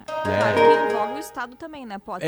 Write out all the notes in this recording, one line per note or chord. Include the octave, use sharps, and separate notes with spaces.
D#4
G#3
G#3
D#4 A#4
G#4
G#4